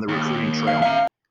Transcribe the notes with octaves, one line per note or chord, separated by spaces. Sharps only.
D#2
F5
E5 F5 A#5